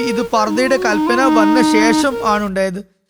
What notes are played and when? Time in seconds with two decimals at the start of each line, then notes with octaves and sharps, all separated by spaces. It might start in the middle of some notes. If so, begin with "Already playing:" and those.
Already playing: A#4
0.32 C5
0.46 D#4
0.57 F#4
0.62 F4
0.76 F#4
0.91 D#4
1.06 F4
1.21 D#4
2.10 A#4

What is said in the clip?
ഇത് പർദ്ദയുടെ കൽപ്പന വന്ന ശേഷം ആണുണ്ടായത്